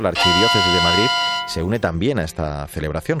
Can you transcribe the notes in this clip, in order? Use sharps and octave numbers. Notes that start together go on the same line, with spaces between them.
F5 B5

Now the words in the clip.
la Archidiócesis de Madrid se une también a esta celebración.